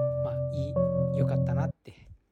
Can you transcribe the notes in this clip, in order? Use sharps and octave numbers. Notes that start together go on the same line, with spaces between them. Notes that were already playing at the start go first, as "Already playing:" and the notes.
Already playing: C3 D5
F2
C3
F2
F3 C#5
C3
C3
F2